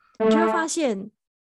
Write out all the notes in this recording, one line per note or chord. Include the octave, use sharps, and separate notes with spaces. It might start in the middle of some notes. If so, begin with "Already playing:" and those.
A3